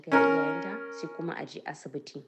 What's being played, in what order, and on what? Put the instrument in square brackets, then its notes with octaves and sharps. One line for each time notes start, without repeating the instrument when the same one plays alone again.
[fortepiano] C#4 A#4